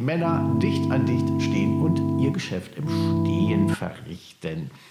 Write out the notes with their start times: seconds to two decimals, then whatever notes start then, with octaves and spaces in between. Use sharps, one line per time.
0.20 G2 D3 A3 C4 E4
2.82 G2 E3 A3 E4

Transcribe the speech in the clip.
Männer dicht an dicht stehen und ihr Geschäft im Stehen verrichten.